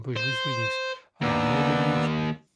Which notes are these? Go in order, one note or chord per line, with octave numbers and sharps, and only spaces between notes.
C5
D#2 B3 D4 E6